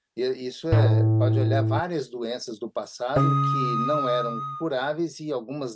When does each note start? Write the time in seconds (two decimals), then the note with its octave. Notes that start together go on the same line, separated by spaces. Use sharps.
0.72 A2
3.16 C#3 D#6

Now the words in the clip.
E isso é, pode olhar várias doenças do passado que não eram curáveis e algumas